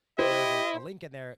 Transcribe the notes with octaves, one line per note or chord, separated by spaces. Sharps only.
E4 G4 C5 D#5